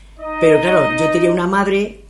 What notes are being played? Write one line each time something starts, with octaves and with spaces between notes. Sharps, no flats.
D#4 D#5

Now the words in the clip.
pero claro, yo tenía una madre